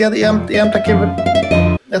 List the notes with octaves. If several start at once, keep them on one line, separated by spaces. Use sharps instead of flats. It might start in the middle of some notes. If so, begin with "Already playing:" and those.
Already playing: D5
F2 C3 F3
D#5
E5
E5
F#2 D3 F3 F5
E5
F5
E5
D5
F2 D3 F3 D#5